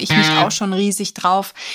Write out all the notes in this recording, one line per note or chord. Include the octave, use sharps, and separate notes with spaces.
D#3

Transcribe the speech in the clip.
ich mich auch schon riesig drauf.